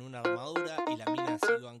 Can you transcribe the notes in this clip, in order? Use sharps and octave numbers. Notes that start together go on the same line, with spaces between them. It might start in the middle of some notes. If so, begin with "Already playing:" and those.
F3
F3
F4
D#4
D#4
F4
D#4
G#3
A#3